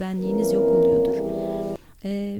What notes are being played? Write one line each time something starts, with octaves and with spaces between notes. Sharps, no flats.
F2 E3 A#3 C#4 A#4
E2 E3 G3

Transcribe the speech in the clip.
benliğiniz yok oluyordur. Ee,